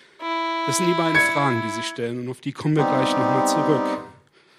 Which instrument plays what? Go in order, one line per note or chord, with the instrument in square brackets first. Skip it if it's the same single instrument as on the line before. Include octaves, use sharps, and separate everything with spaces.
[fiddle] E4
[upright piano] G#6 C#7
[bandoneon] G3 B3 C4 D#4 G4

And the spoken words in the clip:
Das sind die beiden Fragen, die sie stellen und auf die kommen wir gleich nochmal zurück.